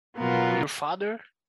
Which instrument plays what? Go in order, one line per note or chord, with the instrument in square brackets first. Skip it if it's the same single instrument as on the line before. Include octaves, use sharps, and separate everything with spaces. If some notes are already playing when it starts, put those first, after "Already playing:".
[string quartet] B2 F#3 B3 F4 A#4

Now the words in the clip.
Your Father